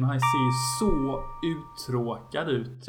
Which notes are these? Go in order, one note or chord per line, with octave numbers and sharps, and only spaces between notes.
A#5 D6